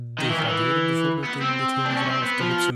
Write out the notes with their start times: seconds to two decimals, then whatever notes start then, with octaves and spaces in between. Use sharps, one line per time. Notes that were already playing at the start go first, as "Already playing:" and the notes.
0.19 D#3
0.30 E3
0.39 D#3
0.48 E3
1.24 B3
1.41 C4
1.85 D4
1.97 C#4
2.10 C4
2.23 B3
2.40 F3